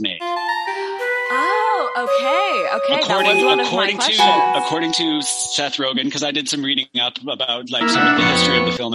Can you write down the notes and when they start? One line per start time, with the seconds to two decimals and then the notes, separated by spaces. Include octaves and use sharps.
0.21 F4
0.36 A5
0.48 A#5
0.67 G4
0.99 B4
1.25 C6
2.07 C#5 D#6
3.18 G4 G#5
4.19 F#4 B4 G#5 B5
7.81 A#3 E4
7.95 C#2 D4 E5 F#5
8.18 F2 B3 C#6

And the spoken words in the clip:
made. oh, okay, okay. according, that was one of my according to questions. according to Seth Rogen, because I did some reading up about like sort of the history of the film